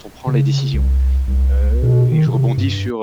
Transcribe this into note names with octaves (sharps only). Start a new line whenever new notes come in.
C#3
C2
C2
B2
D#3
C3
G2